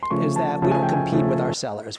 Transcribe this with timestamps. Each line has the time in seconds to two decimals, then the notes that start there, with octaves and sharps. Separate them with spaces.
0.03 C6
0.10 C#3 F3 A3 C#6
0.36 A5
0.62 C#3 F3 A3 A5
0.71 G#5
0.83 G5
0.93 G#5
1.12 C#3 F3 A3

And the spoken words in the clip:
is that we don't compete with our sellers.